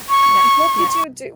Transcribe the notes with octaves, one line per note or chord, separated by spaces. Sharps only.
C#6